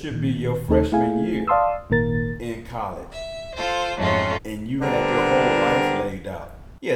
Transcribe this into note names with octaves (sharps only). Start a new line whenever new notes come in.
A#2 D#3
D#2 A3 D#4 A4
A3 E4 G#4 F5 G#5
D5 F5 A5 C6 D#6 E6
G#1 A#2 D#3 A#3 A#4 A6
E5
F4 A4 C5
F2 G#2 F#3 A3 C#4 F4
D3 G3 B3 C4 D4 A#4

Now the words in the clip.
should be your freshman year in college. And you had your whole life laid out. Yeah,